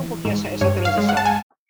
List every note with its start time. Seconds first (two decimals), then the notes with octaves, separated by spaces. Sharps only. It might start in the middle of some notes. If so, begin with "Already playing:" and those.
Already playing: E3
0.25 G#2
0.61 G2 C#5
0.85 F5
0.97 G#3
1.09 F#5
1.17 A5
1.26 G#5